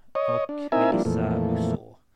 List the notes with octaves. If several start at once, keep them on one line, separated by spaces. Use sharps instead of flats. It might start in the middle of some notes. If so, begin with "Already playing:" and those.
C#5 D#5
D4
C4 D#4 E4 A#4 E5 G#5
F3 G3 A#3 D4 E4
F2 A#2 E3 A3